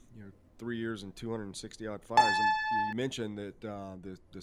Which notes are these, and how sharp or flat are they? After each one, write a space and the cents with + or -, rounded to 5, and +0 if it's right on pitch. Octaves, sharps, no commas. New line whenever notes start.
A5 -30